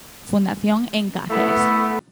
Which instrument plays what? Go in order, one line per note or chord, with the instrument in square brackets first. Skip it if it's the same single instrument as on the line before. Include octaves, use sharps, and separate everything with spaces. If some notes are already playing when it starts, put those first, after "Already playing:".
[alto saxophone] A3 [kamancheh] B3 E4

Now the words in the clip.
Fundación en Cáceres.